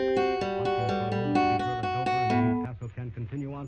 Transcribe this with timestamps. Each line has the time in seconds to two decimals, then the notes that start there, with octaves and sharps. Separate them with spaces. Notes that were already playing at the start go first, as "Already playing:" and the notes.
Already playing: C4 G4
0.17 F#4
0.41 G3
0.65 F#4
0.79 B4
0.88 G3 A4
1.12 G3
1.24 D4
1.35 F#4
1.59 F#4
1.83 F#4
2.06 F#4
2.30 A2 B3